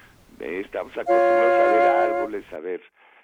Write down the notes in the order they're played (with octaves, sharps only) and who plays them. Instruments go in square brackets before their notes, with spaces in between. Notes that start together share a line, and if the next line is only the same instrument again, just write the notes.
[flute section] F4 C#5 F5